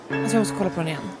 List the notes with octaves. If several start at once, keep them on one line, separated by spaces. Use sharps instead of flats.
C#3 A4 G#6 E7